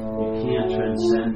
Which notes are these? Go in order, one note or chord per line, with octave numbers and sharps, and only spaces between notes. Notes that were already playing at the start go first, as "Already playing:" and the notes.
Already playing: A2 A3
A4
F#4
F4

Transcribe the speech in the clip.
you can't transcend